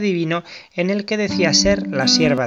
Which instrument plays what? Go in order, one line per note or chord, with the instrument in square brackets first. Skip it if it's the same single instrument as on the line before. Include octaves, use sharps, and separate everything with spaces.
[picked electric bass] F#3 G3 D4
[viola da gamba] B3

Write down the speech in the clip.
divino en el que decía ser la sierva